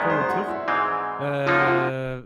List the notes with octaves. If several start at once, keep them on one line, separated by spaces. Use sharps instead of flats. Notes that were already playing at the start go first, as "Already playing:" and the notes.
Already playing: F#2 D#3 G#3 B3 D5
C5
F#4
E4
G#2 E3 G#3 C4
D3 F3 A#3 D#4 F4
F#4
F4